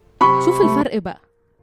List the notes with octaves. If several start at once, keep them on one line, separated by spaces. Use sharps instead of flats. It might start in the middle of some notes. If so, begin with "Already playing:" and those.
C3 B5 C#6
A3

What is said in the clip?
شوف الفرق بقى